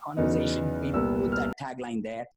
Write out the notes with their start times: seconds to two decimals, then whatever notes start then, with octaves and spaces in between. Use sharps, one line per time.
0.17 E2 C#3 F#3 B3 D#4
0.93 C2 A#2 G3 B3 E6
1.32 F6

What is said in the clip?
conversation, we put that tagline there.